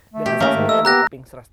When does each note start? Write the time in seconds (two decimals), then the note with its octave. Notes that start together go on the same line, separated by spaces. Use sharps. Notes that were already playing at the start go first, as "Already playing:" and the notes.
0.14 A3
0.26 B2 G4
0.40 A#3 C#4 A#4
0.54 G#2 D#3
0.69 A4 D#5 E5 E6
0.85 B3 G4 A#5 F#6 A#6